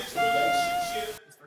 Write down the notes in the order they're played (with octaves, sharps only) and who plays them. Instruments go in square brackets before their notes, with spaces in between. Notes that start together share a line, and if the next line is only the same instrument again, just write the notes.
[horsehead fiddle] F5